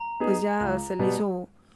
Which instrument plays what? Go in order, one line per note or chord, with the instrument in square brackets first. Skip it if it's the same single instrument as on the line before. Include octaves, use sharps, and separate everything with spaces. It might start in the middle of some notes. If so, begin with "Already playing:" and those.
Already playing: [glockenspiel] A#5
[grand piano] B3 D#4 G#4
C#2
B2 G3 B3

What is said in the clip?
pues ya se le hizo